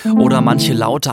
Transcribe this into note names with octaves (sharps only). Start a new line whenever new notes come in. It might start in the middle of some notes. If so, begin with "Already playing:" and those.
A3
C4
E3
D3
E4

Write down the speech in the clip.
oder manche Laute